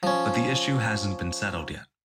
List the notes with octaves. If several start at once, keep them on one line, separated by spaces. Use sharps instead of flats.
F3 C#4